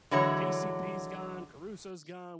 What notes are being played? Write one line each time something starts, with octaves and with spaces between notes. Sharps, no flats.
D3 E3 F#3 G#3 C#5